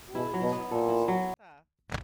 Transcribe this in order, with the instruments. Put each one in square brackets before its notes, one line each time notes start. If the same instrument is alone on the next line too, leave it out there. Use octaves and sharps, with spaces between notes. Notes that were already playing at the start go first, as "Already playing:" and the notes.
[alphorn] B2 [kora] E4
[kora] F#3
[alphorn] B2
[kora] B3
[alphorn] A#2 [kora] A4
[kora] E4
F#3